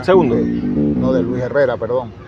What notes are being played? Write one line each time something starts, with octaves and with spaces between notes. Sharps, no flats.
A#1
A#1
G1
D2
B1
F2
C2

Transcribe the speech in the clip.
¿El segundo? Eh, no, de Luis Herrera, perdón.